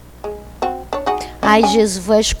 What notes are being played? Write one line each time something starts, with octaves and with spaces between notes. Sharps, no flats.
G#3
C4 F#4
D4 C#5
D#4 F#4 G#4
C#4 D4 E5
C#4 D4 G#5